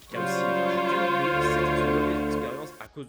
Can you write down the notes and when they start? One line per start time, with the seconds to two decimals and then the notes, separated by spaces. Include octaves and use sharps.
0.12 C#3 F#3 G3 F4 C5 C#5
1.27 D2 D3